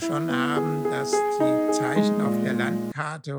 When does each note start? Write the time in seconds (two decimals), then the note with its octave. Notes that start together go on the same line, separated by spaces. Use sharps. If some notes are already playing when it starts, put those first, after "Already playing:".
0.02 E4
0.29 B3
0.56 G#4
0.85 G#4
1.13 G#4
1.40 D#4
1.68 G#4
1.96 G#3
2.23 A#2
2.51 A#2